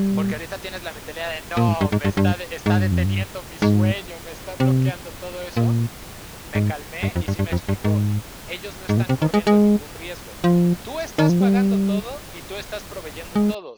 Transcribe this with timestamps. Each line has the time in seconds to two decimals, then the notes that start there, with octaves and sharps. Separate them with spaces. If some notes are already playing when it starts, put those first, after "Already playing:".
Already playing: G3
1.57 A#2
1.68 G#2
1.81 G2
1.92 G#2
2.05 G2
2.17 G2
2.66 G#2
2.79 G2
2.92 F2
3.05 G2
3.62 G#2
4.60 C3
5.57 A#2
6.55 G#2
7.03 G2
7.16 F2
7.28 G2
7.39 G2
7.52 F2
7.69 G2
7.84 G#2
8.89 G#2
8.97 A#2
9.09 C3
9.22 D#3
9.34 G#3
9.47 G#3
10.44 F3
11.18 D#3
11.29 F3
11.41 G3
13.36 G#3